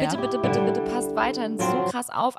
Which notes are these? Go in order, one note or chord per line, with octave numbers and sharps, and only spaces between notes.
E4 G4
D3 G3 E4
F3 F#3 C4